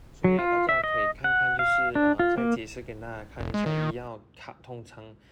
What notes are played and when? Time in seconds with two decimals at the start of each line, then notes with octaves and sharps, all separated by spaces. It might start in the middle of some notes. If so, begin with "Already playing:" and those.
0.24 F#3
0.39 F4
0.69 E5
0.84 D#5
1.24 F#5
1.59 F5
1.95 D4
2.19 F4
2.38 A#3
3.40 F1
3.54 G#3
3.66 D#3